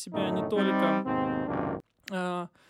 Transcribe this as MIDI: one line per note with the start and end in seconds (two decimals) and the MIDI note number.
0.13 0.47 42
0.13 0.47 45
0.13 0.47 50
0.13 0.47 51
0.13 0.47 57
0.13 0.47 63
0.54 0.98 55
0.54 0.98 60
0.54 0.98 63
1.05 1.44 39
1.05 1.44 44
1.05 1.44 47
1.05 1.44 60
1.47 1.74 32
1.47 1.74 37
1.47 1.74 42
1.47 1.74 48
1.47 1.74 58
1.47 1.74 62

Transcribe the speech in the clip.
себя не только э,